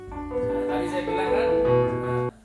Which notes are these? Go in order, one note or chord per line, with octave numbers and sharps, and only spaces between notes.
D4
B3
D4
D4
D4
A4
B3
E3
B2
B2
B2